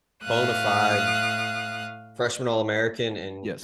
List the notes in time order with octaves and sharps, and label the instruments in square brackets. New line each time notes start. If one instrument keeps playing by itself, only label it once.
[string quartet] A2 F5 D#6 F#6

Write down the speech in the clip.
bona fide freshman All American and Yes.